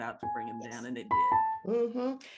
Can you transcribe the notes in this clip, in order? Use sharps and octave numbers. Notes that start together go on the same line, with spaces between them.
G#5
B5
A5